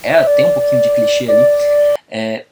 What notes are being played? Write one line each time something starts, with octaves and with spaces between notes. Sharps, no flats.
E5
D5
D5